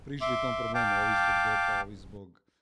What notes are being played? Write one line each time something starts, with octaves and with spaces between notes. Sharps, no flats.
E5 C6 D6
F5 G5 A5 D6